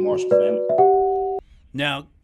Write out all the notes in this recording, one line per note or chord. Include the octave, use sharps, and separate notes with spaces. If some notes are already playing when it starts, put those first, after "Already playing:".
Already playing: F#4
B4 D5
E5
G4 F#5